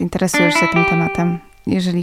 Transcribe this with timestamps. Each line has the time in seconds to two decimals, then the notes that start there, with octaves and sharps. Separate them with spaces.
0.34 D4
0.55 E4
0.76 G4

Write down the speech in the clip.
interesujesz się tym tematem. Jeżeli